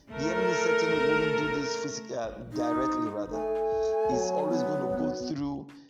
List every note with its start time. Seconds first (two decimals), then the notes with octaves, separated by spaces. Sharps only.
0.10 A3 A#4
2.50 D#4
3.32 A3 G#5
4.12 F#3
4.48 B3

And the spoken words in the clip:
the enemy certainly wouldn't do this physically, uh, directly, rather. He's always going to go through